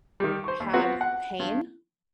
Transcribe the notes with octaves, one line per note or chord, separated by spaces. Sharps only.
D#3 G3
C5 C#6
D#2
B3 C4 F4 F#4
F#5
G2